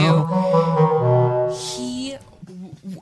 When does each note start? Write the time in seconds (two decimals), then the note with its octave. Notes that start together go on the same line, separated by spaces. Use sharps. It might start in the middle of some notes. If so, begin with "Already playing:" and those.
0.08 E3
0.31 F#3
0.53 E3
0.76 D#3
0.99 B2